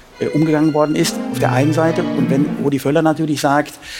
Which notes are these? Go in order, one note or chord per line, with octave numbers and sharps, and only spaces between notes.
B4 C7
F6
G#3 A#3 C4
B2 B3 A4 A5 D6 G6
D3 A#3 D#5 G#5 B5 C#6
D3 E3 F3 A3 A#3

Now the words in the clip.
äh, umgegangen worden ist, auf der einen Seite. Und wenn Rudi Völler natürlich sagt,